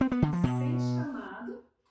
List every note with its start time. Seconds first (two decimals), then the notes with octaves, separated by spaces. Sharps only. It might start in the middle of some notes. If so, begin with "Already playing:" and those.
0.01 C4
0.12 B3
0.22 D3
0.33 F3
0.43 B2